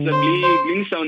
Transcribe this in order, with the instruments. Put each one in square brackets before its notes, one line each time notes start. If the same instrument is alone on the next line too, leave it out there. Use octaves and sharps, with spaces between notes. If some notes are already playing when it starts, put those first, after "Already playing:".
Already playing: [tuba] D3
[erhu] C5
C5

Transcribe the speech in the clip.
זה בלי, בלי ניסיון